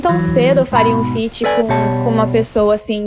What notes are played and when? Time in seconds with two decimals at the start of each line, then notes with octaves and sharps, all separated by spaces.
0.09 E3 F#3
0.72 G#2 B2 B5
1.44 A4 B4 D5 G#5
1.69 B2 G3 G4 C#5 A5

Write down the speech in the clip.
tão cedo eu faria um feat com, com uma pessoa pessoa, assim,